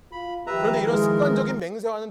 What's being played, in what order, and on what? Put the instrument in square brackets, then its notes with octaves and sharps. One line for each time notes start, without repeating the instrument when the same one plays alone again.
[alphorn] F4 [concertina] B5
[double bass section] D#3 F3 [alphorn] G4 [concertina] B4 E5 A#5
[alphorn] E3 [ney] G#3 [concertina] A#4